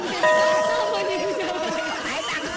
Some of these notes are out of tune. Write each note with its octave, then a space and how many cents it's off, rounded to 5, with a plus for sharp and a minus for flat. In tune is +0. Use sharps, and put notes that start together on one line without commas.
D#5 +0 B5 +0